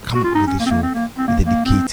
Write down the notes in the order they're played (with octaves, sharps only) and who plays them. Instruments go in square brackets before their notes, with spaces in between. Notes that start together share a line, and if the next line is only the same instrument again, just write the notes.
[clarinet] F#4
F4
D#4
C#4
A#3
C4
A#3
C4
A#3
C4
A#3
A#3
C4